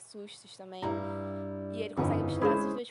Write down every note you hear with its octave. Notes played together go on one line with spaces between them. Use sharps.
G2 G3 E4 A#5
G1 F2 C#3 E3 D#4
G#3 C#4 E4 G#4 C5 D#6